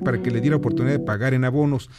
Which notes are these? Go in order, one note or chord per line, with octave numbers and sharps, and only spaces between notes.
F#3
B3
D3
E4
B3